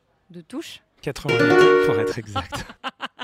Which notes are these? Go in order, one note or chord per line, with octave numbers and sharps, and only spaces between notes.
A#4
D4
F#4
A#4